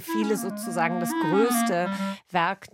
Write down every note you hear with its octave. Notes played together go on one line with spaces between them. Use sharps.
E4
C#4
A#3
G#3
A#3
E4
D#4
C#4
B3
A#3
G3
G3